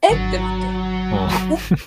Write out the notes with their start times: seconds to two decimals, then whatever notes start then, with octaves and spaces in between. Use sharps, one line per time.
0.09 G#1 D3 F#3 A6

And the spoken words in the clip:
えってなってうん。